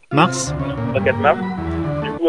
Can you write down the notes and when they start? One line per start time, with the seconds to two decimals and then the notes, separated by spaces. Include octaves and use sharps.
0.11 F4
0.24 C3
0.47 D2
0.60 C#3
0.78 A#2
0.96 G2
1.08 A#3
1.24 F#3
1.43 B5
1.58 E2
1.84 D3
2.02 A3